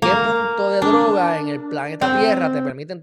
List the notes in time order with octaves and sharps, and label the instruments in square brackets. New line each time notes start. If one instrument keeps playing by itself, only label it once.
[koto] A#3
D4
C4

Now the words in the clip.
qué punto de droga en el planeta Tierra te permiten